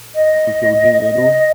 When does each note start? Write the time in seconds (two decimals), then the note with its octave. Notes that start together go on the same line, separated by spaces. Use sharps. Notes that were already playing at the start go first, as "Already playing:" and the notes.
0.15 D#5
1.01 D#5
1.22 D#5